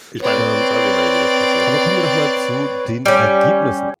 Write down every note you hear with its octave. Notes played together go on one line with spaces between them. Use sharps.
C4 B4 C#5 D5
G3 C#4